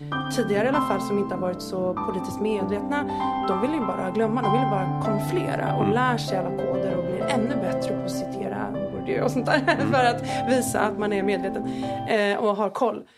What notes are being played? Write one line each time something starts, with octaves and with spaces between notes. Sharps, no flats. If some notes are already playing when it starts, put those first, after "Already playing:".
Already playing: D3
C4 D6 G6
A3
C3
C4 C6 E6
A3
E3
G2
A3
E3
G2 A5 D6
C4
G3
G2
C4
G3
A5
C4 G5 C6
G3 E6
A5 D6
C3
C4 C6 E6
A3
D3
D2 G5 C6
C4
D3
C4 E5 A5
E3
C3
D2 D5 G5
A3
D3
C4 C5 E5
G3
C5
C3
D5
E2 C5
A3
C5 E5
C3
C4 D5
E3 C5 E5
D5
C3
D5
C4 D5
G3
C3
E2 D5
C4
D3
D2
C4
D3
A2 C5 E5
C4
D5 G5
A3
C4
G3
E3
C4
A3
C3
A2 D5 G5